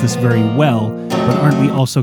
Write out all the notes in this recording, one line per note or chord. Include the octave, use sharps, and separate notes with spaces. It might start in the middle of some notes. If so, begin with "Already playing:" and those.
Already playing: A#2 F3 G#3
B3
A#3
F2 C3 D#3 F#3 A3
G#3
A3